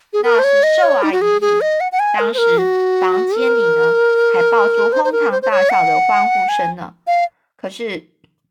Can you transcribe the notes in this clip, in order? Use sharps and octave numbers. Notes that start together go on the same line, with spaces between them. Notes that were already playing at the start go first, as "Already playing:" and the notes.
G#4
A#4
C5
C#5
D#5
C#5
D#4
F#4
G#4
G#4
D#5
F#5
F#5
G#5
A#4
C5
A#4
F#4
A#4
C5
C5
A#4
C5
C5
C#5
F#5
G#5
F5